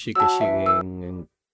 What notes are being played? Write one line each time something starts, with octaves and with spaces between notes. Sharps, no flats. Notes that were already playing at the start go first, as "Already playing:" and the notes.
F#3 A5 E6
E3 E5
E6